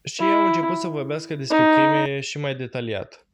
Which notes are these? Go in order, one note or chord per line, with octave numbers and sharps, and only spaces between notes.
E4
D#4